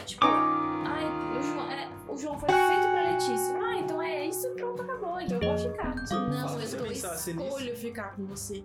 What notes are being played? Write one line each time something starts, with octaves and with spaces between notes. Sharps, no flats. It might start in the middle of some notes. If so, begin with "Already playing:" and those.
D#3 C#4 D#4 F4 G5 D6
F#4 G5 G#5 F#6
F#3
F2 F3 A#3 G#4 D#5
E1 B3 C4
G6
G3 F5 D6 D#6
D3 C#4